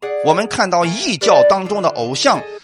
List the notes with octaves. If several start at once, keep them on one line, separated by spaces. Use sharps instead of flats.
G#4 D5 F#5
A3 A#3 G#5
G3 D4 B4 D5
D3 F4 A4
G#4 A4 D#5